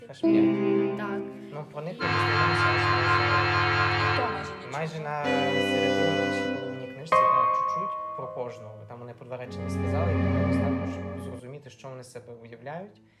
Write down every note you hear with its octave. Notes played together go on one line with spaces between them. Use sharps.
C3 G3 G#3 E4
F2 G#2 D3 F4 A4 F6
G2 C4 B4
C5 D#5 C6 C#6
F#2 C3 A#3 C4 G#4 D5